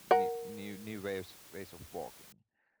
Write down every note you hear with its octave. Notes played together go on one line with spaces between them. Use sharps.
A#4 F#5